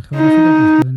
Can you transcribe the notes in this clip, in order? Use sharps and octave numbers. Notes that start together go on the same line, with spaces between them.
D#4